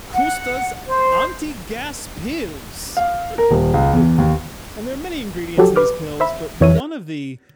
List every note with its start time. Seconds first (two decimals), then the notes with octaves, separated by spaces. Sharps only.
0.12 F#5
0.87 C5
2.97 F5
3.38 A#4
3.51 D#1
3.74 C#2
3.93 E2
4.18 D#2
5.58 F3 F#3 F#4 G4 A4
5.76 B4 D6 F6
6.20 C5 E5 B5
6.60 F2 E3 C#5 E5 D#7